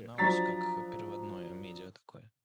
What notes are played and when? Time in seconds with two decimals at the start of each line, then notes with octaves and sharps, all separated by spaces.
0.18 F3 F#3 D4 A#5 A6 B6